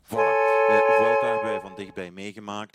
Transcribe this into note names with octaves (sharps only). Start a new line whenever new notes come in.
A4 C#5 G#5 C6